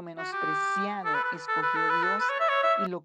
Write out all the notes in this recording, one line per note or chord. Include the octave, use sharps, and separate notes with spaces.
F#4
G4
A4
B4
B4
A4
B4
A4
B4
A4
B4
C#5
E5
C#5
E5